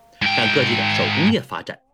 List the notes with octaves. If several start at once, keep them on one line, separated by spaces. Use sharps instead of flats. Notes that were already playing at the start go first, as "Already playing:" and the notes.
G#2 G5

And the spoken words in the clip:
但各地的手工业发展。